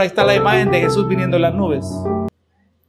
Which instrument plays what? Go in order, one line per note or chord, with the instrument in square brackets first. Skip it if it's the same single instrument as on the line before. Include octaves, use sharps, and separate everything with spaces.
[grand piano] C2 [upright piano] C5
[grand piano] E3 [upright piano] A4
[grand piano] C3 [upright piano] F#4
[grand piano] C2 [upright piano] G4
[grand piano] G3 [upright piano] A4
[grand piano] E3
C3
E3
F#2
E4
F#2
F#2
[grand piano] A3 [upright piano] G4